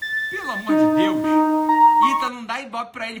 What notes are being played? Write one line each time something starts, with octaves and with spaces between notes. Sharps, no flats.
A6
D#4
D#4
A#5
C#6